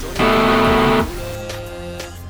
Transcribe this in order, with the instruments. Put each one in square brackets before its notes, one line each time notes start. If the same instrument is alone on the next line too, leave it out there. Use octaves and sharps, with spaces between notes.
[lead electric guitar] B2 A3